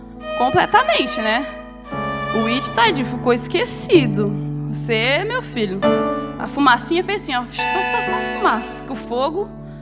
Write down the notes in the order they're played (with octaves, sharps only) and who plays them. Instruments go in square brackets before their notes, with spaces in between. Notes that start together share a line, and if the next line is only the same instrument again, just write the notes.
[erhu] D#5
D#5
D5
[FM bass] D3
[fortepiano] A3 D4 D5
[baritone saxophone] B3 [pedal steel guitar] A5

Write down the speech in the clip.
completamente, né? O ID, tadinho, ficou esquecido. Você, meu filho, a fumacinha fez assim, ó, só, só, só fumaça, que o fogo